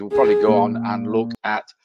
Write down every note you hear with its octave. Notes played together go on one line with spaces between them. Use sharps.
G#4
A#2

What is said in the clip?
We'll probably go on and look at